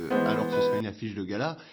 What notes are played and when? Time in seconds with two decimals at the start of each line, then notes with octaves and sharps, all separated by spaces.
0.11 E3 G#3 B3 C5
0.52 B4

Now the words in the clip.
alors que ce serait une affiche de gala,